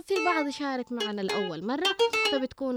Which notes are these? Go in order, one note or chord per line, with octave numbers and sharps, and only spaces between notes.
A4
G#4
G#4
G4
A#4
A4
G#4